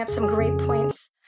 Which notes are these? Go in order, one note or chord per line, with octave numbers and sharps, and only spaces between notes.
F2 C#3 G#4
G#4
F2 C#3
C#3 G#4